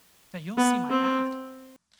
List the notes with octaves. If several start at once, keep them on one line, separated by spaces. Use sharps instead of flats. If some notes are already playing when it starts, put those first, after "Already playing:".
B3
C4